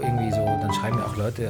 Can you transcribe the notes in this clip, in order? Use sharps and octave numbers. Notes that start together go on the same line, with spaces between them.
D2 G5
F#5
D2
E5
D3 G5
G3 B5
B1 D6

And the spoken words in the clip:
irgendwie so, dann schreiben mir auch Leute,